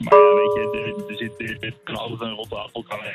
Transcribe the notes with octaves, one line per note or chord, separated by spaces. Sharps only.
G#4 D5 B5 D6